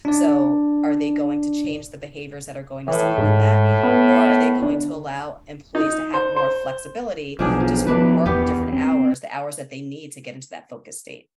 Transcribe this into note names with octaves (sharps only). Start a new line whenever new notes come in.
D4 D5
A2 E3
G#2
B3
D3
D#4
C5
C5
B1 F3 D4 G#4
F3
F3 B3 D4 B4
E2 B3 G4
C4